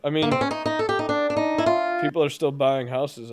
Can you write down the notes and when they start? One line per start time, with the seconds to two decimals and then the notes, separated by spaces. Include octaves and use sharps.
0.22 A#3
0.31 C4
0.41 C#4
0.51 D#4
0.66 D#4
0.79 A4
0.89 G4
0.99 D#4
1.09 D4
1.30 D4
1.36 D#4
1.58 E4
1.66 F4